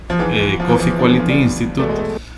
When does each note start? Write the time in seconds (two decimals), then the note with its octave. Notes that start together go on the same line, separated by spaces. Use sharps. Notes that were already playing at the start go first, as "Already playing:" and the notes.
0.10 F3
0.19 G#2 E3
0.60 F3
0.69 E3
0.79 F3
0.89 E3
0.99 F2 D3 F3
1.09 E3
1.19 F3
1.29 G3
1.79 E2 B2 A3
1.89 G#3
1.99 A3